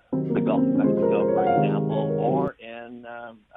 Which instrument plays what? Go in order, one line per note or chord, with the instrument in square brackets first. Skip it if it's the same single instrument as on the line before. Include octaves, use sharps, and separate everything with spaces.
[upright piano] C3 D#3 F#3 C4
A#3
C#4
C4
C#4
C3 F3 G#3 C5
C5
A#4
C5
C#5
F#5
F5
C3 D#3 G#3
C#5
A#4
C3 D#3 F#3